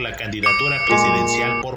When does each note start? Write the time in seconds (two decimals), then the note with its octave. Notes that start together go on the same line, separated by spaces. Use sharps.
0.43 D6 C#7
0.90 A#2 G#3